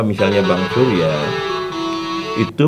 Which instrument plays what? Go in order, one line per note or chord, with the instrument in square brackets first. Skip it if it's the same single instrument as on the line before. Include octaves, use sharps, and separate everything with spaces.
[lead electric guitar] G3 [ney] A4
[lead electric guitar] F#3 [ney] G4
[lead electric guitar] F#3 [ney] F#4
[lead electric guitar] E3 [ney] A4
[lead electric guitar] A2 [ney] A4
[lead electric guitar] G2
A2
C#3
D3
[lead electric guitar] E3 [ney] G4 A4
[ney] F#4
[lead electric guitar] F#3 [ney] E4
[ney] A4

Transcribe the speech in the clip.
misalnya Bang Surya itu